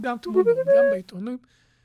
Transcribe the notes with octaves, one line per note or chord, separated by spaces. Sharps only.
F4
F#4
A#4
C5
C#5